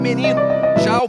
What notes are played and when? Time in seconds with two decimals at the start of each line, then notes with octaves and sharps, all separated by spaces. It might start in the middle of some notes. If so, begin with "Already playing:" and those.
Already playing: C3 E3 G3
0.24 D#5
0.37 D5
0.50 D#5
0.63 D#5
0.76 A2 F#3 B3 E5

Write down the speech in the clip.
menino. Já ao